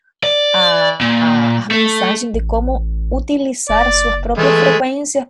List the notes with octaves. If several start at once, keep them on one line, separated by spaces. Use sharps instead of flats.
D5
A#2
A3
A1
F#1 D5
E3 G#3 A3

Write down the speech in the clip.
a, a mensagem de como utilizar as suas próprias frequências